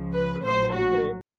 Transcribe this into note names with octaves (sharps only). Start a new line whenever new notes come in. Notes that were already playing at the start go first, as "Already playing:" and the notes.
Already playing: C#2 C#3 F3
B4
A#1 A2 F#3 C5
F#4